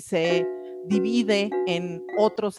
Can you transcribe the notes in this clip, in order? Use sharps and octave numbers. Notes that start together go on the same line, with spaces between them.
F5
D4 F#4 B4 E5
C#4 F#4 B4
D4 F#4 B4 F5
F5
F4 A4 C5 F#5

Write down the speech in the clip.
se divide en otros